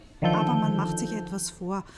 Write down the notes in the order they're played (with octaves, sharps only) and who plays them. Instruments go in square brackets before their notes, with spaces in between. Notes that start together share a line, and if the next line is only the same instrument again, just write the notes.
[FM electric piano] D3 D#3 F3 A4 G6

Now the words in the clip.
Aber man macht sich etwas vor.